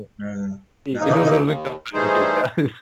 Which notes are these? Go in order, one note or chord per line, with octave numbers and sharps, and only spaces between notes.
E3 A#3 D#4
D#2
E3 G3 A3 D#4 G#4 C5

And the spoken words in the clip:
yani. İyi ki Kaepernick'i.